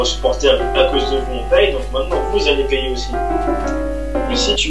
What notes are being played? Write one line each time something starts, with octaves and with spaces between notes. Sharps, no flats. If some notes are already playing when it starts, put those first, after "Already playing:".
Already playing: E4 F#4
F4 G4
F4 G4
F#4 G#4
G4 A4
F4 G4
E4 F#4
D4 E4
C#4 D#4
C4 D4
B3 C#4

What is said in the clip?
aux supporters, à cause de vous, on paye, donc maintenant vous allez payer aussi. Mais si tu